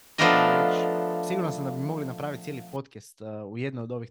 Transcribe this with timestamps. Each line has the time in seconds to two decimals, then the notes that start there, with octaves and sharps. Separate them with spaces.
0.18 F3 A3 B3 D4 A#4 D#5